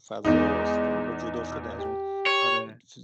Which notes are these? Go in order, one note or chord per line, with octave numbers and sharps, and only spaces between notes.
E2 G#3 D#4
G4
C#5